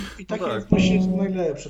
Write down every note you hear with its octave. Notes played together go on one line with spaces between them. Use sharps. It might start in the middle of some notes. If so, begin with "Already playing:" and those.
F#3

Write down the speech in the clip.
I takie tak, tak, no. właśnie są najlepsze.